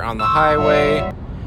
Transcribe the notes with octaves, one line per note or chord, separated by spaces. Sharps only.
C6 C#6 E6
G3 F4 C#5 E5 F#5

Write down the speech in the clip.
on the highway.